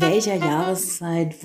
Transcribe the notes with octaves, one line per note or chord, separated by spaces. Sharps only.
F#4
F4
F#4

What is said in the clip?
welcher Jahreszeit